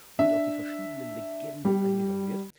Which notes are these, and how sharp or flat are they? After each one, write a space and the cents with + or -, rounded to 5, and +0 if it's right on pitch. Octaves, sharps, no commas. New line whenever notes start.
D4 +5 E5 +0
G3 +0 G4 -25